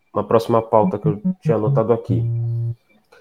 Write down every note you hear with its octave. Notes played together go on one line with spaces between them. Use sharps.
F#3
D#3
F#3
D#3
C#3
A#2